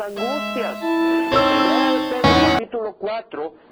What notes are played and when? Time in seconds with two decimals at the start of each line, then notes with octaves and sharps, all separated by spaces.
0.17 G#3 E5
0.82 E4 A5
1.32 C4 D#4 C#5 E6
2.24 E2 C#4 D#4 E4 F#5